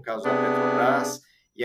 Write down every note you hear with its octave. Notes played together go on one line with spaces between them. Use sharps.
C3 B3 D4 G#4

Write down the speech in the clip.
caso da Petrobras, e